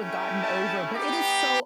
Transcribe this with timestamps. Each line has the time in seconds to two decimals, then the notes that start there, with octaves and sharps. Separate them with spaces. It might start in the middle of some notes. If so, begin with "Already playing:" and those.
Already playing: A3 C#4 E4 G4
0.42 A5
0.93 B3 D#4 G4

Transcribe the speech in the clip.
have gotten over? But it is so